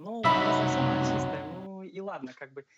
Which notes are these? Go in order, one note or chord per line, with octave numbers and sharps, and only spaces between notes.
C2 F#2 C3 F#3 D#4 E5 B5